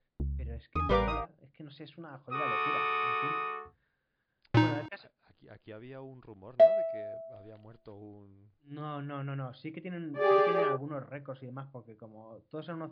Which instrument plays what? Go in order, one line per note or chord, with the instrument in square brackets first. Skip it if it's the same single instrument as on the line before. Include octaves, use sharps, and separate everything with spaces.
[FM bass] C#2
[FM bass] E2 [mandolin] G#5 D#6
[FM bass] A1 [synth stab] G3 B4 D6 [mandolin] G4 A#4 F5
[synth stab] D#6
[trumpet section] G#3 F#4 A4 D6 D#6
[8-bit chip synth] A#2 D#4
[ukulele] E5
[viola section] G4 G#4 D5